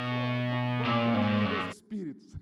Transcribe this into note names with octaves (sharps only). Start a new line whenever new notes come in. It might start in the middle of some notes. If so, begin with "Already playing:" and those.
Already playing: B2
A#2
G#2
F#2